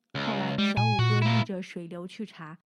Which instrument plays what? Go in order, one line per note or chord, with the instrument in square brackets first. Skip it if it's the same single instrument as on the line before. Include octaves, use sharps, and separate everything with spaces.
[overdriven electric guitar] C#2
[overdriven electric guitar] G3 [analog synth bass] G#3
[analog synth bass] A#2 [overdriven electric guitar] G#5
[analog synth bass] A#2 [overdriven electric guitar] F#4
[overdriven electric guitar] A#3 E4